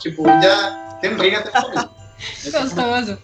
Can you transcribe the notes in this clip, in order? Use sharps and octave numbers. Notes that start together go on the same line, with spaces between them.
E4 G5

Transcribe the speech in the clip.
Tipo, já tem briga até Gostoso.